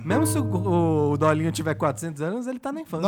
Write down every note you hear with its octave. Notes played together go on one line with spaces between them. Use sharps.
B1 G#2 D#4 A4 B5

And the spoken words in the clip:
Mesmo se o, o Dolinho tiver 400 anos, ele tá na infância.